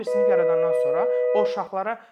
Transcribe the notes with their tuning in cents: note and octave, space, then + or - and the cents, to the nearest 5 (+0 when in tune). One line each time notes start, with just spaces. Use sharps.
B4 +0 D#5 +0